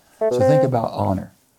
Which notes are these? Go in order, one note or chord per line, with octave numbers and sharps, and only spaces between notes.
A3
B2
C4